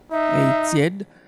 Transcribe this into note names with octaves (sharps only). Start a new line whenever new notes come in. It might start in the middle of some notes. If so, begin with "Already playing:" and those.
D#4 E5